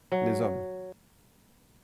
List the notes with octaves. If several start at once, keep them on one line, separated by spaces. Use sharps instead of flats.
F#3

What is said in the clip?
les hommes.